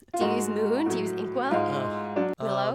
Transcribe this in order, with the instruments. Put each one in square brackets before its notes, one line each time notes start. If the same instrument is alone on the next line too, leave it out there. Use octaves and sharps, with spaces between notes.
[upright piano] F4
G#2 G#3 F#4
A2 F#3
G#2 G#3 F4
F#3 D4